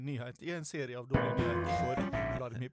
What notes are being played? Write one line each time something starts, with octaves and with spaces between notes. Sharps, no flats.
G#1 A#2 B4
F2 E3 F3 F4
F5
F3 G3 G#3 C#4
A#1 G#2 D3 E5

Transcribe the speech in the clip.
nyhet i en serie av dårlige nyheter for Vladimir